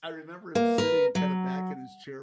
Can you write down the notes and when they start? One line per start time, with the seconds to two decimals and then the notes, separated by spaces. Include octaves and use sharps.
0.55 A#3
0.78 A#4 B4
1.15 F#3